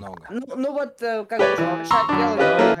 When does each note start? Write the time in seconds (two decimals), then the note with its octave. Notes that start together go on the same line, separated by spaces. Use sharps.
1.39 G4 B4 C#5 D5
1.58 E3
1.91 A#5 C6 C#6 E6
2.09 F#2 D4
2.37 C#4 F4 G4 B4 D#5
2.58 A3 A#3 C#4 E4 F4 B4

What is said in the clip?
намного. Ну, ну вот, э, как бы, что Но- мешает сделать Но и в?